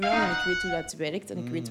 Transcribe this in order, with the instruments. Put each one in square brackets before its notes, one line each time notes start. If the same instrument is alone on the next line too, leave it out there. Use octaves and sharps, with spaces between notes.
[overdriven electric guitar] F5
D#4
F#5